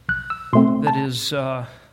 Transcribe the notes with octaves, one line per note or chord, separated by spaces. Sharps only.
B1 F#6
E6
B2 A3 C4 C6
A5